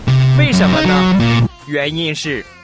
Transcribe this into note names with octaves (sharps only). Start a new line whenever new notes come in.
C3
F#2
D#4
F#3
A#2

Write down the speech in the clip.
为什么呢？原因是